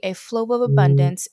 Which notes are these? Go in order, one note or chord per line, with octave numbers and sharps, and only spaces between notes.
C#3